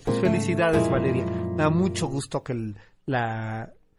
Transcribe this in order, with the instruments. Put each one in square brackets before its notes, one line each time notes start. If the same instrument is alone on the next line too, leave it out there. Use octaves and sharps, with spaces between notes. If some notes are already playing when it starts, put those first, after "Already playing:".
[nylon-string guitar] A#2 [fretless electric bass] G#3 A#3 C4
[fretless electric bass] G#2 C#3 [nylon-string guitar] A3
[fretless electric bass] F#2 F3 G#3 [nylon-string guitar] A#2 E4 G#4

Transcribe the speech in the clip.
Pues felicidades, Valeria. Me da mucho gusto que el- la,